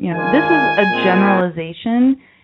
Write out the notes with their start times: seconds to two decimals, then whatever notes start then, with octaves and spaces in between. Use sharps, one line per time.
0.12 D#3 G#3 D4 F4 G#5
0.89 A#2 G#3 C4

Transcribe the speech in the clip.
You know, this is a generalization,